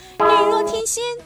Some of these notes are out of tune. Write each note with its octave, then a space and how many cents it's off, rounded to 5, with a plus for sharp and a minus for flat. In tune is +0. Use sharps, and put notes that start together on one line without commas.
G#3 +0 E4 +30 G#4 +0